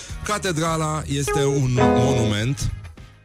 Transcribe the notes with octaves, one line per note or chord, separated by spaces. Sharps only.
G#4
F2 G#3 B3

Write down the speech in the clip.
Catedrala este un monument